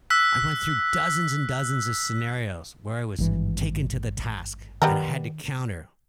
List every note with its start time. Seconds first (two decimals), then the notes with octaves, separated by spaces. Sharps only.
0.10 E6 F#6 B6
3.18 G#1 G2 E3
4.82 D#3 G3 B3 A#4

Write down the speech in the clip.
I went through dozens and dozens of scenarios where I was taken to the task and I had to counter